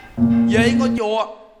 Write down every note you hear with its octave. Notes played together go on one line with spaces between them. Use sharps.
A#2
A#2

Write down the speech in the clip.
về ngôi chùa,